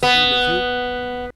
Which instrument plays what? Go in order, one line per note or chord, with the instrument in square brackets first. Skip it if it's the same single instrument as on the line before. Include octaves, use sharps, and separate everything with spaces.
[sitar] B3